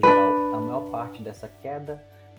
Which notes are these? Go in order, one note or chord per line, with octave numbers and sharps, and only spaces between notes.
D4 B4